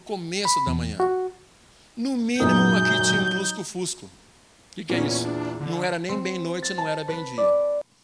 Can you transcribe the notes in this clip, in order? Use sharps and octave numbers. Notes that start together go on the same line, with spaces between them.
B5
E2
F#4
F#2 A#2 F#3 G#3 D#4 G6
E2 A#2 B3 C#4
D4
D3
C4
A6
A5
B4
D5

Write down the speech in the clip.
começo da manhã. No mínimo, aqui tinha um lusco-fusco. O que, que é isso? Não era nem bem noite, não era bem dia.